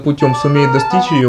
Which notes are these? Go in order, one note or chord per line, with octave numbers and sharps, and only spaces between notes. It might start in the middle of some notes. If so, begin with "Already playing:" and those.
A5
D5
A#4
A5
B3
B5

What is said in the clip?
путем, сумеет достичь ее,